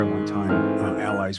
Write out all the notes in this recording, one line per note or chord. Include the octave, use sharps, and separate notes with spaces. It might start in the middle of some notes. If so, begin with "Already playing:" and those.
Already playing: G#2 D#3 G#3
G#2 E3 A3 C4 F6
F6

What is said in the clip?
at one time uh, allies